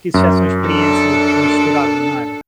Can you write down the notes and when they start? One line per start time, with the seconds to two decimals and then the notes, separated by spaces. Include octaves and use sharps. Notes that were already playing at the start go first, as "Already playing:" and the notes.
0.14 F#2
0.67 D4 A4